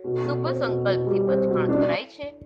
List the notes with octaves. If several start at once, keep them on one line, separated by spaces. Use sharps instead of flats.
B2
B2
C4
B2
B2
G3
C4
B2
D4